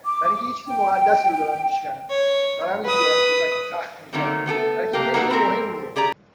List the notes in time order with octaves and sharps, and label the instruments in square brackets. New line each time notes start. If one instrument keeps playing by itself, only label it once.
[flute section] D6
G5
[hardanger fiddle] C#5
B4 D#6
[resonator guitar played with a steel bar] D3 D#3 F#3 A3 A#3 C4
A3 B3 G4 A4
C3 A#3 G4
A#3 D#4 F#4 G4 A4 B4
B3 C4 G4 A4 A#4
G4 G#4 D5 A#5